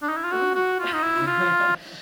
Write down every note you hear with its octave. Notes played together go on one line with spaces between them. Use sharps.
D4
D#4
E4
F4
F#4
F#4
F4
D#4
E4
F4